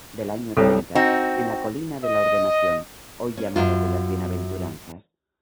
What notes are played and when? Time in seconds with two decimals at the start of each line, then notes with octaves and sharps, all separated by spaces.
0.57 C2 G3 A4 C5 C#5
0.95 C4 D#4 F#4
2.03 D#5
3.37 C#4
3.56 F#2 F4